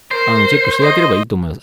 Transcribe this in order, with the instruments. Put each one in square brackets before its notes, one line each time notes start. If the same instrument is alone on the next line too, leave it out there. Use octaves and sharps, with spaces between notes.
[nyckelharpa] A#4 [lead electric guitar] C5
[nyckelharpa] D#5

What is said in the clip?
あのチェックしていただければいいと思います。